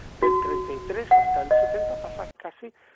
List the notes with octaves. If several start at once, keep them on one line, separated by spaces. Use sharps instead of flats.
F#4
F#5
D#5